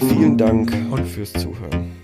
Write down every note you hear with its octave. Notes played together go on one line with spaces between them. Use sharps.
C3
A#2
G#2
A#2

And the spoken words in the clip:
Vielen Dank Und- fürs Zuhören.